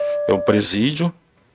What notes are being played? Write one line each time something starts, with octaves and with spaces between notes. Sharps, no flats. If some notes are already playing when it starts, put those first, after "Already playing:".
Already playing: D5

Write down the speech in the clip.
É o presídio